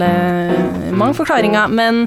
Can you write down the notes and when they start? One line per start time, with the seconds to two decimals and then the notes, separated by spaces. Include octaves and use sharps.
0.05 G2
0.49 D#3 F#3 B3 E4
0.92 A#2
1.37 F3 A3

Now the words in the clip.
uh, mange forklaringer. Men